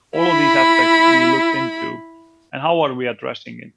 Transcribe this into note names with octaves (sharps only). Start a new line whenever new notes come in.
E4 B5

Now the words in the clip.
All of these aspects we looked into. And how are we addressing it?